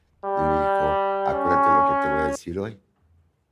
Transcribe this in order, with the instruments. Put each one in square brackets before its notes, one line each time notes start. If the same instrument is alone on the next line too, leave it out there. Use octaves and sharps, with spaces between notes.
[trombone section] G3
C#4